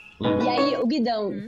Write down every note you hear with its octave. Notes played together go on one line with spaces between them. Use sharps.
B2 G#3 D#4 B4
B4
C#5